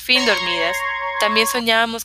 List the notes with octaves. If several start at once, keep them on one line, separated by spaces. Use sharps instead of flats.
C#5 A#5 C6 C#6 G#6